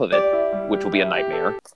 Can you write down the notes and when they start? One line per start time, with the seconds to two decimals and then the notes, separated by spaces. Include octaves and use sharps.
0.12 G4 D5
0.33 E4
0.52 G3
0.73 G4
0.93 E4
1.13 G4
1.32 A4